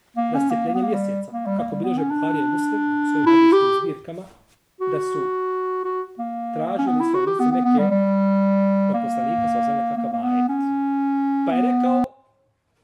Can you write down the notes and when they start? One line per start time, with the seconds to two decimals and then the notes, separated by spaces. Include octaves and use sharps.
0.17 A#3
0.35 C#4
0.51 A#3
0.68 A#3
0.75 B3
0.83 A#3
0.94 G3
1.33 A#3
1.46 G3
1.59 A#3
1.71 G3
1.84 B3
1.98 C#4
2.11 D4
3.27 E4
3.53 G4
4.81 F#4
5.85 F#4
6.19 A#3
6.79 C#4
6.87 B3
7.00 E4
7.14 F#4
7.27 G4
7.40 B3
7.52 B3
7.65 B3
7.79 G3
7.91 G3
8.94 A#3
9.98 A#3
10.13 A#3
10.23 B3
10.49 C#4
11.52 B3